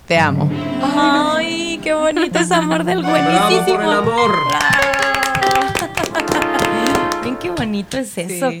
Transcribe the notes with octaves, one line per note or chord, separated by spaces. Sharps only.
G#2 D3 F#3
F#1 A#2 C#3 C4 D4 E4
B3
F3
D5 F#5
A#4
C6
A5
C#5
G#4
G4
G#3 C#4 D#4 F4 A4